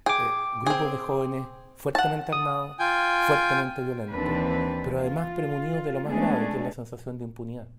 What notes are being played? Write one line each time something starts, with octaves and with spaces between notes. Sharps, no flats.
G#4 G5 D6
C4 G#4
F#5 A5
D#6
F4 G5 G#5
D#2 E3 C4 D4 B4
F4
G#3 A3 B3 C#4 D4 G#4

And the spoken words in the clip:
grupos de jóvenes fuertemente armados, fuertemente violentos, pero además premunidos de lo más grave, que es la sensación de impunidad,